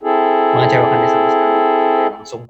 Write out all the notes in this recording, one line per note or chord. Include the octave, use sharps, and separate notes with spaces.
C4 E4 G#4 A4